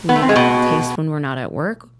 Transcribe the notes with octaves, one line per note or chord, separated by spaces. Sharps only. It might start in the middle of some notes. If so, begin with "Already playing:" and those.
B3
A3
C4
G#3
B2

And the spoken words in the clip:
We taste when we're not at work.